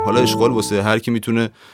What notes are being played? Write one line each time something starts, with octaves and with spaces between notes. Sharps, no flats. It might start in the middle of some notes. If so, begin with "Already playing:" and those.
Already playing: A4
A2 E3 G3
B1